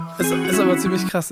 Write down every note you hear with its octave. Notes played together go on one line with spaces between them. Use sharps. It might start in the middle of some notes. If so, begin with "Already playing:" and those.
Already playing: E3
C4 G#4
F#4
F#4
C#4 E4
F#3